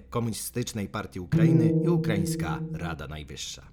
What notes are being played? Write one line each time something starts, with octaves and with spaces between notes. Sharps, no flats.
D#3 E3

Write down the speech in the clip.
Komunistycznej Partii Ukrainy i Ukraińska Rada Najwyższa.